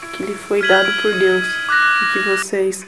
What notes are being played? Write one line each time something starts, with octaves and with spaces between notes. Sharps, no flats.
F6 G#6 B6 D#7 F#7
D6 F#6 A#6